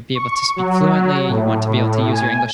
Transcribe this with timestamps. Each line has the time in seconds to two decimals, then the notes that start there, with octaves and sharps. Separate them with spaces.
0.15 C#6
0.56 F#3
1.28 A2
1.65 A2
2.12 G#5